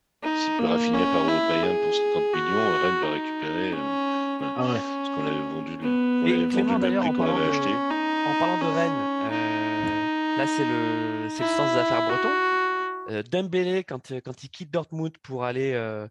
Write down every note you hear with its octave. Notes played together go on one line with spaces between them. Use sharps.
D#4
A#3
C#4
E4
G#4
F#4
D#4
C#4
C#4
B3
B3
C#4
D#4
C#4
D#4
E4
F#4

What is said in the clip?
si Rafinha part au Bayern pour 50 millions, Rennes va récupérer voilà, ah ouais. ce qu'on avait vendu, qu'on avait vendu le même prix qu'on avait acheté. En parlant de Rennes, là c'est le c'est le sens des affaires breton. Dembélé quand quand il quitte Dortmund pour aller